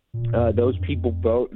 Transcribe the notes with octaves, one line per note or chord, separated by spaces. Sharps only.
A#2
F2
G2
F2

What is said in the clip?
uh, those people vote.